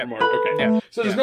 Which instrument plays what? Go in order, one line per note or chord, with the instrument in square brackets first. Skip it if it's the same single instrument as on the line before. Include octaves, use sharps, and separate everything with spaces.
[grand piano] A4 [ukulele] B4 B5
[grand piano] A3